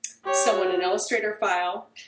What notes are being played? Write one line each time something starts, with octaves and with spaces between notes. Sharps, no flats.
G4 C#5
F#4